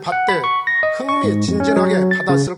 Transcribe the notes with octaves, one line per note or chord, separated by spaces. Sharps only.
F#5
B5
C#6
A#6
D#5
C#6
G#2
F2
C#4
F#3
A6
C#3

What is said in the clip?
받되 흥미진진하게 받았을